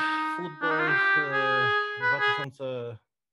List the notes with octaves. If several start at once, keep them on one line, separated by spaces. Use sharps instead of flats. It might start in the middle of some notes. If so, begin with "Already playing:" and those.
Already playing: D#4
D4
D#4
F4
G4
G#4
B4
G#4